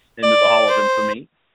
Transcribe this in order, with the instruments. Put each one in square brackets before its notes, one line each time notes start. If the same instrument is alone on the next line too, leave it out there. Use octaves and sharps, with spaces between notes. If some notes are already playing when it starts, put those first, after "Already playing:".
[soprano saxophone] D5
[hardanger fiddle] C5